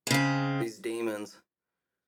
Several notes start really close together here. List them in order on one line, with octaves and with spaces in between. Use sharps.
G#3 C#3 C4